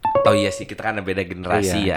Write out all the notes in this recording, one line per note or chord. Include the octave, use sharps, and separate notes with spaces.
A5
C#5
C#5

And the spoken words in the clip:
Oh iya sih kita kan ada beda generasi Iya, ya.